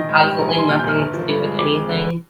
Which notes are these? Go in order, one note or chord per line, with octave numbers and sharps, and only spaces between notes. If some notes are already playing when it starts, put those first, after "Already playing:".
Already playing: A#1 D#3 D#5
G#2
G3 G5
A#1 A#5
G#5
G3 C6
A#2 F6
G6
A#1 F6
G1
F3
G2
G#3
F2 D6
G#3
D3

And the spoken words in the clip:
absolutely nothing to do with anything,